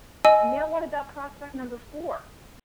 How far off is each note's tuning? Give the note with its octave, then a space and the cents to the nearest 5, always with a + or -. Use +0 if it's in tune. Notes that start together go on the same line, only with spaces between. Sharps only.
D#5 +0 G#5 +20 E6 +0